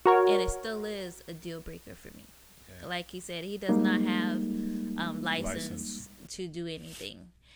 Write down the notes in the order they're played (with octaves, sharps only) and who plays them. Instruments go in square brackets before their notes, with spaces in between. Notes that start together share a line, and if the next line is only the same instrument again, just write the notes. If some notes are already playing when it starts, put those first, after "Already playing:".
[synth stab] F#4 A#4 C#5
[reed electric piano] G3 G#3 A#3 D#4